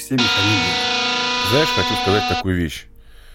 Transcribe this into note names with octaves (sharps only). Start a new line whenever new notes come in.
B3 A#4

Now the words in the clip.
семьях они были. Знаешь, хочу сказать такую вещь.